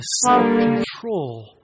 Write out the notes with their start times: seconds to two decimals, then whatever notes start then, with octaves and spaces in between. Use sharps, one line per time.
0.25 D3 G3 A#3 B3